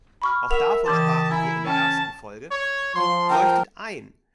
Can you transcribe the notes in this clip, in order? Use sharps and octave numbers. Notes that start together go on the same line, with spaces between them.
B5 C#6 F6
A#4 E5 F#5 C#6 E6 F7
C#3 E3 G4 D#5 A5 C6 D6
E4 G#5 A#5
C#4 G5 A5 F6
C#5
F3 C6
A#4 G5